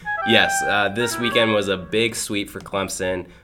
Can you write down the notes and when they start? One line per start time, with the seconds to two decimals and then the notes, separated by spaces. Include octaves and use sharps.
0.06 G#5
0.18 E5
0.22 G5
1.00 A#4
1.11 E4
1.22 G4
1.32 C#5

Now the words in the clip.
yes, uh, this weekend was a big sweep for Clemson.